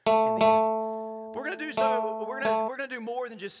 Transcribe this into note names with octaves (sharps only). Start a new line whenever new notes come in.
A3
A3
A3
A3